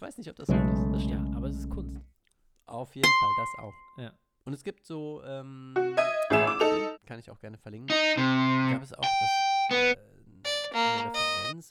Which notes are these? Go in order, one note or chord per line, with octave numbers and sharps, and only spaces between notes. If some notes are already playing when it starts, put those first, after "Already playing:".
B1 C#3 G#3 A3
C6
F#4
D#5 E5 G#6 D#7
A1 G#4 E5 E6 E7
D6
D#4 A4 F7
D#4
C3
G5
B3
D5
A#3
D#5